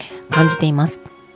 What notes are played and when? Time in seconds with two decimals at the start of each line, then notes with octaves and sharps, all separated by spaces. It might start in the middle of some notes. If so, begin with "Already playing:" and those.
0.33 A#4 C5
0.48 A#4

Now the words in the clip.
感じています。